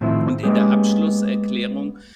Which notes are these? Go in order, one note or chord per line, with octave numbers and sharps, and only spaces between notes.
A2 D#3 F3 C4 E4
G#3 A#3 B3 C#4 G4 G#4